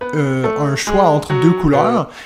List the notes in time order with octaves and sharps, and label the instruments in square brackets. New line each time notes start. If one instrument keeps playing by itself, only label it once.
[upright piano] B3 B4
A3 A4
G#3 G#4
F#3 F#4
B2 B3